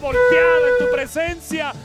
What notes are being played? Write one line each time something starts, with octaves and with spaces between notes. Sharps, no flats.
B4